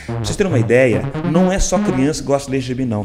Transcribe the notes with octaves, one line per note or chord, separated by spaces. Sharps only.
A#2
G#2
A#2
C3
C#3
D#3
F3
F#3
G#3
F#3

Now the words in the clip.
Pra vocês terem uma ideia, não é só criança que gosta de ler gibi, não,